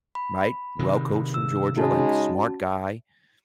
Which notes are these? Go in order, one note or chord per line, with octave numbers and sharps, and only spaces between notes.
B5
C3 D#3
E6
C#3 G#3 C#4 D#4 F#4 A5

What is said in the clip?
right? Well coached from Georgia, like smart guy,